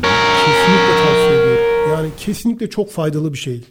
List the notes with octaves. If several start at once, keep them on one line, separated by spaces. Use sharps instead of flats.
A#4 C#5